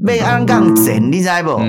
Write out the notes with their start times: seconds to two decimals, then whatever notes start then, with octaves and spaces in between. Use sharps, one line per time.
0.21 B1
0.48 A2
0.77 B1